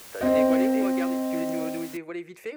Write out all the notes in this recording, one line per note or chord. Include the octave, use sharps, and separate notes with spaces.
C4 D#5